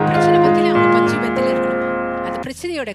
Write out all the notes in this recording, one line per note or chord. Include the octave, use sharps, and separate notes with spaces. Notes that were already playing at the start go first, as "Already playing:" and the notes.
Already playing: G#2 D#3 G#3 F4
F4
G#3
A#2
A#2
C4